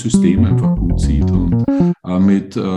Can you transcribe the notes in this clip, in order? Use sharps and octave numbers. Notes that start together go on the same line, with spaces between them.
G3
F#2
B2
F3
G#1
E1
C#2
F#2
F1
A#2
C#4
F3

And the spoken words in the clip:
System einfach gut sieht. Und mit äh,